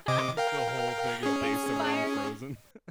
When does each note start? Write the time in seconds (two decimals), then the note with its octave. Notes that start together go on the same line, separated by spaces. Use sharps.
0.08 C3 D#5 D6
0.37 A#4 F5 G5
1.23 C#4 G#4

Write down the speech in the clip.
the whole thing is based around Frozen.